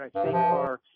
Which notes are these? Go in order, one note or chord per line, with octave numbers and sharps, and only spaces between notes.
G2
C3
F3